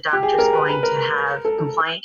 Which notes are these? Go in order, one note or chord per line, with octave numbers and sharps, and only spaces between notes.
G4
G#4
A#4
B4
B4
A#4
A4
A4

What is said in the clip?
doctor is going to have compliant